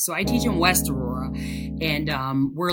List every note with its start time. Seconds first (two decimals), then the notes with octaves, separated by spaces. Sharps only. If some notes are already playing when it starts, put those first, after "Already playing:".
0.23 C#2 D#3 G#3 B3 C#4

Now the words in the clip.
So I teach in West Aurora and um, we're